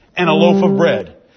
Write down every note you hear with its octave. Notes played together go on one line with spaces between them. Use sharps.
G3